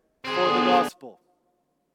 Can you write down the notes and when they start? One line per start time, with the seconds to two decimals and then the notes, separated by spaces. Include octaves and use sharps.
0.25 C4 G#4
0.44 D3 B3